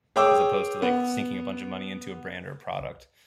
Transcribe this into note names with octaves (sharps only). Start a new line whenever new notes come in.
G#4 C#5 G5 D6 E6
B3